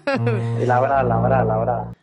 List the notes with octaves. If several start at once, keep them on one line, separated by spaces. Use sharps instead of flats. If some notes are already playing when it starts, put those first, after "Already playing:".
A#2
A#2
A#1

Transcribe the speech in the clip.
y la habrá, la habrá, la habrá.